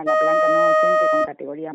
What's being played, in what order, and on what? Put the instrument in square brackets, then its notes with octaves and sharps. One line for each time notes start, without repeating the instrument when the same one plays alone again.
[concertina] D#5